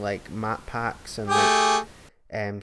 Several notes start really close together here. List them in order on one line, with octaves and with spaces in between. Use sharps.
G4 G#4 A3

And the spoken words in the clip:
like map packs and like um